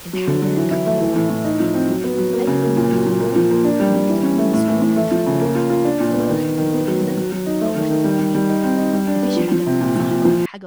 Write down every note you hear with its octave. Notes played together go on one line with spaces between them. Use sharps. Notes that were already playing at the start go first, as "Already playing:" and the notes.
F#3
D3
F#3
E3
E4
A3
E3
A2
A2
D#4
F3
C4
F#3
B3
F#3
A#3
C#3
A#3
A#2
F#3
A#2
A#3
F3
A#3
D4
G3
G3
E3
C#4
A3
A2
E3
A2
A3
F3
C#3
A#3
F4
F4
D4
A#2
B3
D#3
D#3
D#3
B3
F#3
F#3
F#3
F#3
D#4
A3
D#3
D#3
G3
G3
G3
D#4
C4
D#4
G3
D4
B3
F3
F3
C3
A#2
F3
A#2
F3